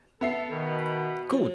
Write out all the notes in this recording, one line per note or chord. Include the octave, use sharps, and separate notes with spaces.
B3 A4 E5 C7
B2 D#3 B5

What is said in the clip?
Gut.